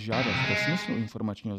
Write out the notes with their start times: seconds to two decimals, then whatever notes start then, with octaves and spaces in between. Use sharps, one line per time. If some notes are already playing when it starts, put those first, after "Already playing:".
0.13 F2
0.20 A#2
0.28 F2
0.35 C3
0.43 G#3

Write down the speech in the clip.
žádost ve smyslu informačního